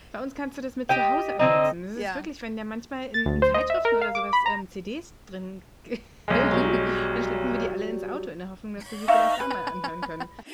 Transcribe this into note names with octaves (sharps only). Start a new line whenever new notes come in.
G4 D#5 G5
D3 C4 D#4 D#5
A6
D2
C5
D#5
E5
A#4
F5
D6
B5
A#5
B1 G#3
F#3 G3
D#4 E5 F5 C#6
B4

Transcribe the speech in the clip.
Bei uns kannst du das mit zu Hause ersetzen. Das ja. ist wirklich, wenn ja manchmal in, in Zeitschriften oder sowas ähm, CDs drin liegen, dann schleppen wir die alle ins Auto in der Hoffnung, dass wir sie vielleicht da mal anhören können.